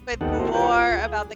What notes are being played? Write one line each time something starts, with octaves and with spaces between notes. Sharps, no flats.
D#2 B3 D#4 G4 A4 F#5
E4 F#4 G4 A#4 C5
E4 F4 G4 B4 C#5 G5
F4
G#4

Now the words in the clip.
with more about the